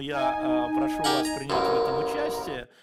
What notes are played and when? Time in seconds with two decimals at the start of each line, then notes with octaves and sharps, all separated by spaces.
0.12 D#4 G#5
1.04 G4 A#4 F#5
1.25 A#5
1.50 A1 F#2 A#4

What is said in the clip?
я э, прошу вас принять в этом участие.